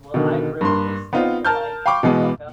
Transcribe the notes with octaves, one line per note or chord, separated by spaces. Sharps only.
B2 D3 D#3
G2 A#3 C6
B3 C4 D#4 F4
A#4 A5 F6 G6
F5 G5 B5 C#6 D6
B2 E3 G#3 B3